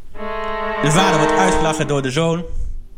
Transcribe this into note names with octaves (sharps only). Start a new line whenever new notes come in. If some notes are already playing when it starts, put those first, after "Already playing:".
G#3 A3
D#3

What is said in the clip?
De vader wordt uitgelachen door de zoon.